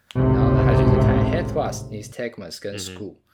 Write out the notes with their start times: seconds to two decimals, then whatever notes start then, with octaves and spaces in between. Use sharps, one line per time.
0.18 G#1 C#2 A2 C3